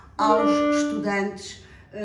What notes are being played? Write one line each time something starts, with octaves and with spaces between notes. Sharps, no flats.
D4
A#4
D4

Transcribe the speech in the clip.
aos estudantes